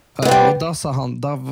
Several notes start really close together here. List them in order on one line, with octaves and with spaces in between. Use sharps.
G#3 B3 C4 G3